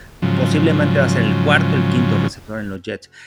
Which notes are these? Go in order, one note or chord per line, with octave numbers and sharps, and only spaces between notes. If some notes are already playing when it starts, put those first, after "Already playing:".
G#2 C#3 F3 F#3